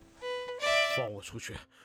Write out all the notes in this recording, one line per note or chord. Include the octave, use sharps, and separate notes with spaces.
B4
D5 E5